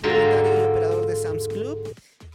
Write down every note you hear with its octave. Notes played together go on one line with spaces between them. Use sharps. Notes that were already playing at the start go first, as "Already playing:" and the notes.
G#2 D3 F4 F#4 G5 A#5